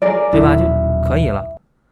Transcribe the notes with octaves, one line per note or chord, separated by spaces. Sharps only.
G#4 A#4 D5
D#1 B1 E4